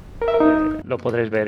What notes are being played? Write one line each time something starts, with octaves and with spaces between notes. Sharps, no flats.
A#4
E5
A#4
D#4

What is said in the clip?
eh, lo podréis ver.